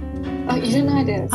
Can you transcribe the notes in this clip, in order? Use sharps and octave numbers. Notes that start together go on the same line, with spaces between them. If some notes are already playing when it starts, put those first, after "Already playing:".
F#2
F#2
E3
C3